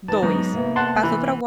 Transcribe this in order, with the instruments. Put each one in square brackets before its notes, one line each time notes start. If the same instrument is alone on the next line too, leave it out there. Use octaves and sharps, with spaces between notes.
[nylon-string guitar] E3 D#4 [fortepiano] A5
[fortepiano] G#2 [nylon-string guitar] F#3 B3 D#4
[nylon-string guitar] C3 A#3 B3
[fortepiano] F#5 A5 C6
E3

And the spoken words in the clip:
dois, passou por algum